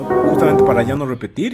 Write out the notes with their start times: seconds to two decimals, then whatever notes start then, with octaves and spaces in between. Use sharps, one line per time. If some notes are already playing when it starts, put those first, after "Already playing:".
Already playing: C3 D#3 G#3 B3 D#4
0.10 F#4
0.24 D4
0.36 G4
0.51 G#1 G2 D#3 G4